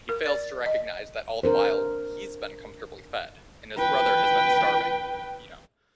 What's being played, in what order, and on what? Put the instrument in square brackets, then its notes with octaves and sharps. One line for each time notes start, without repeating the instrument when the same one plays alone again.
[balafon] A#4
D5
D#5
[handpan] D4 A#4 C5
[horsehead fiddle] B4 G5